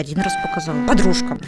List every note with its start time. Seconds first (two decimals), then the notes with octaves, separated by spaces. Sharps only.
0.19 G5
0.67 B3